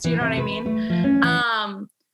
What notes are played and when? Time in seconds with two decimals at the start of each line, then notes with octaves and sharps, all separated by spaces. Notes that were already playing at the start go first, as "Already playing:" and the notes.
0.04 E3
0.21 C3
0.37 B4
0.66 A3
0.90 F3
1.04 C#4
1.23 E3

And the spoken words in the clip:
Do you know what I mean? Um,